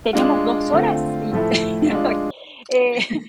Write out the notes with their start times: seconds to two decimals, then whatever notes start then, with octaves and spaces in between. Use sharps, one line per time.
0.13 G#3 D4 F4
0.72 D3 A3 C4 F4
1.32 A2 F3 A3 E4
1.91 G#3 D4 F4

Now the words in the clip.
tenemos dos horas. Y... Eh,